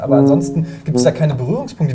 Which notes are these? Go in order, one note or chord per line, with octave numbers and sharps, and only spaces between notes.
C#3
B2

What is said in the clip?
Aber ansonsten gibt es da keine Berührungspunkte.